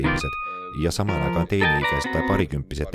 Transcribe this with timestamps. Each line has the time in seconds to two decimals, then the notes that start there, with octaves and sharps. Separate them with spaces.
0.04 D#3 B3 F4 G4 D5
0.21 D#6
1.09 F3 A#4
1.61 A4 A#4 D#5 G5 A5
1.82 B4 D5 A#5
2.04 B3 C4 F#4 A#5